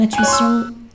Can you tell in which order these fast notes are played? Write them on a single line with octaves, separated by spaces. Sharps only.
G#5 F#6 C#5 C6 E6